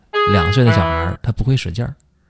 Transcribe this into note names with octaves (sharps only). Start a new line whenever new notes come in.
G#4
E3